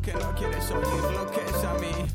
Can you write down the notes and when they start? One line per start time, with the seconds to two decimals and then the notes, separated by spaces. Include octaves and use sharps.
0.14 G3 B4
0.34 G2
0.44 A4
0.53 G2
0.73 D3 B4
0.83 C5
0.91 B4
0.93 D3
1.03 D5
1.14 G3
1.34 G2 D5
1.53 G2 C5
1.73 D3 D5